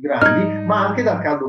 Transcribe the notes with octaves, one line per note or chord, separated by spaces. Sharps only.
G#2 G3 D#4 F6 G#6